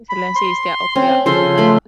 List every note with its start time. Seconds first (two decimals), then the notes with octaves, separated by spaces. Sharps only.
0.09 B5
0.36 C6
0.96 C4 C#4
1.26 C#3 F3 A4 C6
1.58 A3 B5